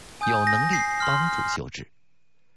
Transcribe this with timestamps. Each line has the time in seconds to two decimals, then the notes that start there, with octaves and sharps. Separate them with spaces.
0.21 G#5 D#6 G6
0.47 A#6
0.73 C7
1.00 C6 F6